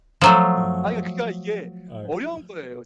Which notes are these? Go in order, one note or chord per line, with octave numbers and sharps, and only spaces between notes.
F3 F#3 A3